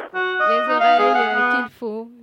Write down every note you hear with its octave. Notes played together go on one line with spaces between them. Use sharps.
F#4
D#5
D#4
F5
G#4
F#5
B3